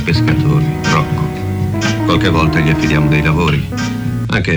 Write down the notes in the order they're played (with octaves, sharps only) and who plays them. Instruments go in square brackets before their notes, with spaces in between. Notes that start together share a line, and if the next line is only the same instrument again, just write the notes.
[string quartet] G2 D#3 F#3 B3 [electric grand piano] D#4
[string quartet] G2 D#3 G#3 B3 [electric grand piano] E4
[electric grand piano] D#4
E4
F4
E4
D#4
D4
D4
[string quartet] F3 G#3 C#4
[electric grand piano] B3